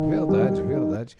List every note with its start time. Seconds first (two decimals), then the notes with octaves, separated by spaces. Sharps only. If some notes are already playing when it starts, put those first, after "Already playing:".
Already playing: D#3
0.29 G3
0.73 D#4